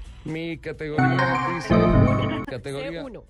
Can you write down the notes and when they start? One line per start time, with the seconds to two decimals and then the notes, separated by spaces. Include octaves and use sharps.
0.98 C3 F#5 C#6
1.19 C5 G5 G#5 A#5 C7
1.35 D6
1.70 A#1 F3 A3 D#5 D7
1.93 G#2 C3
2.07 C#6